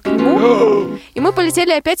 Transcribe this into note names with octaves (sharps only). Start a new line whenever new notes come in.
G#3 C#4 D#4 E4 F#4 G4
E3 B3 C#4 F4 F#4
C3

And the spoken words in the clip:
к нему. И мы полетели опять